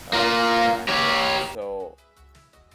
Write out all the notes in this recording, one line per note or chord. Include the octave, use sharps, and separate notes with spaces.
A#3 F4
G4 C#5